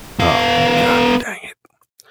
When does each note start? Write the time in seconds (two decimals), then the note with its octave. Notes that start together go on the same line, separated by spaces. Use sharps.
0.20 B3 F5